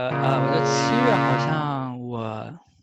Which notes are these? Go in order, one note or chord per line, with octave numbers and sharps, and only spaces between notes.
A#2 C#3